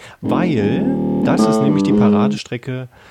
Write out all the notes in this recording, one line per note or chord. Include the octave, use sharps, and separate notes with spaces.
F1
D#1
D1
A2
G2
G#2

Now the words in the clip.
weil das ist nämlich die Paradestrecke,